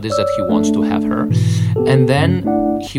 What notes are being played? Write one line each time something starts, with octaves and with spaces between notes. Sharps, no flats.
C#5 D5 E6
A3 D4
G#2 B2 E3
B3 G4 A4
G2 C#3 C#4
A3 D4 E4 D5 F#5